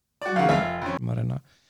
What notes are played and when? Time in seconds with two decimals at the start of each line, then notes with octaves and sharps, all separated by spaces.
0.22 F#4 D5
0.36 D#2 C#3 F5 F#5
0.49 F1 F4 E5 F5
0.82 F2 C#4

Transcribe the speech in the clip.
Mm. við erum að reyna,